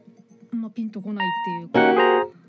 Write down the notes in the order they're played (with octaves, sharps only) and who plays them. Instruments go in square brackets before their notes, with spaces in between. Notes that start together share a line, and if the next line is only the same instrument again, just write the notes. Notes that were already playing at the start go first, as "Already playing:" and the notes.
[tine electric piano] A#5
[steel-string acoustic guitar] A#3 F#4 G4 [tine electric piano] C#4 D#4 F#5
[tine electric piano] G#4 C5 A#5